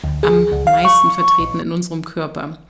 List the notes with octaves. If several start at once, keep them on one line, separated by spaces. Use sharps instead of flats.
D2
G#4
C#2
F5
C#6
A#1